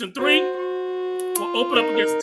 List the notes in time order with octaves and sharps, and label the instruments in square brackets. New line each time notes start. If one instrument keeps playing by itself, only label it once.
[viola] F#4 [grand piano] C5
[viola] F#4
F4
[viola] D#4 [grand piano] A#4
[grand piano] A#4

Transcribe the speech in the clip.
and 3, will open up against